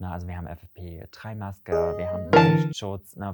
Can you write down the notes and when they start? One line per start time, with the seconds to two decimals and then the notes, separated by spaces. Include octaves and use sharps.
1.72 G#4 D#5
2.33 D3 E3 A#4 A5